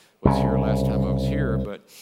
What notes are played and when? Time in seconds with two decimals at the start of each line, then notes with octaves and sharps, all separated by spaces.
0.25 C2 C#3